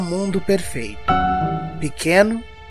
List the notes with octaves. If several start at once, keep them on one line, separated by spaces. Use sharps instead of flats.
D#2 F#3 C#4 F#5 E6
D#3 E3 G3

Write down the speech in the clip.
mundo perfeito. Pequeno,